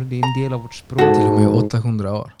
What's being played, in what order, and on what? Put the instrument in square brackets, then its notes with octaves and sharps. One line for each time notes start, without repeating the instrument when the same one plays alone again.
[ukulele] A#5
[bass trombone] G#2 [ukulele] F#4 A4